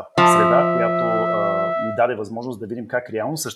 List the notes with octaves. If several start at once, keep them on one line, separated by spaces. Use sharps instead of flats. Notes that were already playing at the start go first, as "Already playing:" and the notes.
F3 E5